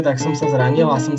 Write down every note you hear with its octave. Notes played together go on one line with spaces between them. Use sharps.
D3
A4
G4
A#3
D#4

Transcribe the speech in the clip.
tak som sa zranil a som